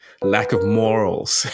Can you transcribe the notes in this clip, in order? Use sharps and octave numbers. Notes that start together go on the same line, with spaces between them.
B4
A#4
G#4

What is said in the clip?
lack of morals,